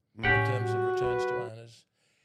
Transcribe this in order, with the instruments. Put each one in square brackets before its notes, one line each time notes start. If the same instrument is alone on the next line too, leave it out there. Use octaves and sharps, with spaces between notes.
[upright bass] A2 G3 [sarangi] C#4 [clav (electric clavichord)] G4 F#5
[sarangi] F#4
[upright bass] F#3 [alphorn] B4